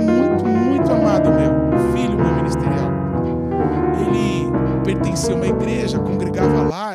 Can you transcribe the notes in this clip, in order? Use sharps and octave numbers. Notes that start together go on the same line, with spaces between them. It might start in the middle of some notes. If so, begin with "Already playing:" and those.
Already playing: F#2 D#3 D#4
F4
G4
G2 E3 F#4
F#4
F4
D#2 C#3 E3 E4
D#4
D4
D#4
D2 C3 D#3
C#2 B2 F4
D2 C3 E3
F#2 C#3 E3
E2 B2
G4
D#2 D3 F#4
F4
F#4
C#2 C3 D#3 F4
C2 C3 D#3
E2 C#3 E3 E4
A#3
C2 B2 A3
G2 D3
D2 D3 A#3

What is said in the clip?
muito, muito amado meu, um filho meu ministerial, ele pertencia a uma igreja, congregava lá,